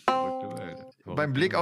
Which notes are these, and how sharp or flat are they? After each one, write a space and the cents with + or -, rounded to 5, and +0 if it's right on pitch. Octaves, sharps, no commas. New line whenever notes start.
C4 -5